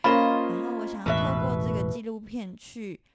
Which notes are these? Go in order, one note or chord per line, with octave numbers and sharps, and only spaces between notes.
A#3 C#4 F4 C5 D#5 B5
E1 A1 B2 B4 E5